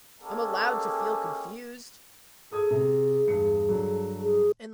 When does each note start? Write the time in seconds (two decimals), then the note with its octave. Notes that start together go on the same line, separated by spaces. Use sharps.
0.20 G#3 A#3 C#4 G4 A4
2.51 G#4 A4 D#6 G#6
2.71 C3
3.27 E2 G2 C#7
3.68 G2 D3 F#3
4.21 G#4